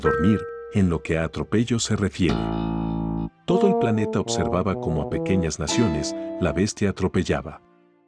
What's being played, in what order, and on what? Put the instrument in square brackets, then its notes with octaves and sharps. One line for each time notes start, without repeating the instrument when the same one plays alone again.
[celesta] A#4 E6 G6 A#6
[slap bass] A1
[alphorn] A#3
A3
A#2
B2
E3
[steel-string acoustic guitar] G2 E4 E5 A5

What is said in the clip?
dormir, en lo que a atropello se refiere. Todo el planeta observaba como a pequeñas naciones la bestia atropellaba.